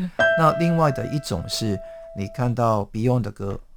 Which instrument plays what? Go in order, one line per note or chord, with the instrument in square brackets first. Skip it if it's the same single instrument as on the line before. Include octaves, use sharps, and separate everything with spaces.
[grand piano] E5 G6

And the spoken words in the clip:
那另外的一种是 你看到 Beyond 的歌